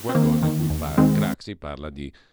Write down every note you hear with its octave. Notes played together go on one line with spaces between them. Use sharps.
C4
D#3 A#3
D#3
D#2
D#3 G#3 C4